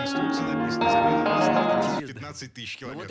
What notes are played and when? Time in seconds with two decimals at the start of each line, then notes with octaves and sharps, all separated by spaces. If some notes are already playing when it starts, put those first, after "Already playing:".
Already playing: C#4
0.15 D#3
0.37 A#3
0.60 F4
0.81 D#2 A#3
1.04 D#3
1.26 G#3 A#3
1.41 F#3
1.48 F4
1.56 G#3
1.70 C2